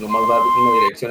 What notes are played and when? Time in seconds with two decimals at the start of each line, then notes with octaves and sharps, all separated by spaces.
0.10 C6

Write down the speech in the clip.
nomás va en una dirección